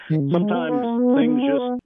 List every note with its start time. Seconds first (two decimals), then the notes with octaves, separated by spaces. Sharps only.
0.10 D#3
0.20 C#3
0.31 F3
0.42 G#3
0.54 B3
0.68 B3
0.83 A#3
0.98 B3
1.14 C#4
1.22 A#3
1.28 B3
1.42 C#4
1.58 B3